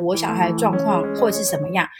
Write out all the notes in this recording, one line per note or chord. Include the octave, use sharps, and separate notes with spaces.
E3
A3
E3
E3
C#4
G#3
C#4
D#5
C#5
C#5
C#5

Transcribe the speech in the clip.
我小孩的状况会是什么样？